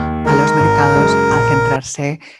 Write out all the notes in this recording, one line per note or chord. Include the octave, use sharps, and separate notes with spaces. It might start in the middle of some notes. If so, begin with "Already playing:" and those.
Already playing: D#2
D#3 G#3 A#4
G#1
F#2 C#3 G#3
A#1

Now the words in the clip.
a los mercados a centrarse